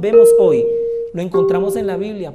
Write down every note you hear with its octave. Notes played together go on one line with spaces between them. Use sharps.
A#4
G4